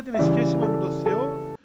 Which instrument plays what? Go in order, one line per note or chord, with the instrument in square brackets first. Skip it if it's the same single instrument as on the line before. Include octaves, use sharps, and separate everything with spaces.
[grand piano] E5
C#3 E3 G3 D5
A4
A4